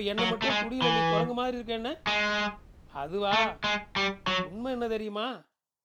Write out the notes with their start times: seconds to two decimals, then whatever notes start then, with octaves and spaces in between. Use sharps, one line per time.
0.19 F#3
0.42 A3
0.50 G#3
0.82 E3
2.07 G#3
3.33 A3
3.64 G#3
3.96 G3
4.27 F#3